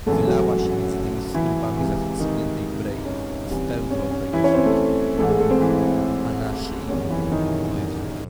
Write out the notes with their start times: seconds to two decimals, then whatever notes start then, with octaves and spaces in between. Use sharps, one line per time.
0.06 G#1 F#2 C#3 E3 A3 A4
0.27 F#3 F#4
1.34 E3 E4
1.77 C#2 C3 E3
2.19 D#3 D#4
3.05 C#4
3.48 C2 C3 E3
3.90 C#4
4.11 C#4
4.33 E3 E4
4.44 C#4 C#5
4.54 C4 C5
4.65 A3 A4
5.18 A1 G#2 E3 A3 A4
5.29 G#3 G#4
5.40 A3 A4
5.50 C4 C5
5.61 E3 E4
5.82 C4
6.89 F#1 E2 C3 D#3 C#4
7.10 E3 E4
7.32 D#3 D#4